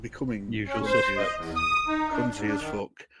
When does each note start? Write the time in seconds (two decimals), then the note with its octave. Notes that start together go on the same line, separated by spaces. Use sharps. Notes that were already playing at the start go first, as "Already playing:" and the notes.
0.67 C#4
0.86 C5
1.17 D#5
1.38 E2
1.56 D#6
1.88 D#4
2.11 D4
2.33 G#2
2.46 D4
2.59 D#3